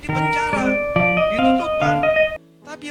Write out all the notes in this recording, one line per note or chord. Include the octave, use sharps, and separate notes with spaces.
D#3 A#4
G#3 C4 D5
F3 D5
D#5
C4 F5
D#5
D3 F5
D#5
D#5